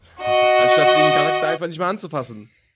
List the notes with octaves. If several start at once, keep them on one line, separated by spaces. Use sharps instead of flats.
F#4 D#5